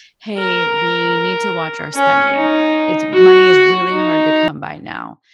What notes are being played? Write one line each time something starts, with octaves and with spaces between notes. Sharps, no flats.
A#4
C#4
D#4
F#4
D#4